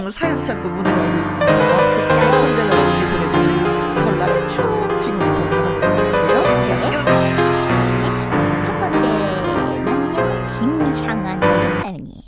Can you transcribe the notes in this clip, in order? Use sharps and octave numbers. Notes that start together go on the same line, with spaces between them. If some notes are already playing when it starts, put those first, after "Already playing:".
F2 D3 F3 F4
G1 G2 F3 D#4 G4
D5
G#1 G#2 D#3 C5 D#5
B4
C5
B4 D5
D#2 D#3 C5
B4
G#4 C5
F2 D3 F3 F4 G#4
D#2 D3 F3 F4
F4 G#4
D#2 D3 F3 G4 B4
G#4 C5
G#1 G#2 F3 G4 B4
G4
F4 G#4
G1 G2 D#3 D#4 G4
G4 B4
G1 G2 F3 C5 D#5
G#4 C5
B4 D5
G#4 C5
C2 B2 B4 D5
F2 C3 F3 C5 D#5
F4 G#4
B1 B2
G#1 G2 D3 F3
G#1 G#2 D#3 D#4 G4
F4
F2 C3 F3 D#4 G4
F4 G#4
B1 B2 G#4 C5
D#2 D#3
G#1 G2 F3 B4 D5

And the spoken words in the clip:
음, 사연 창고 문을 열고 있습니다. 그쵸? 애청자 여러분이 보내주신 설날의 추억 지금부터 나눠보도록 할게요. 네. 자, 요미 씨가 먼저 네. 소개하세요. 첫 번째는요, 김향아님의 사연이에요.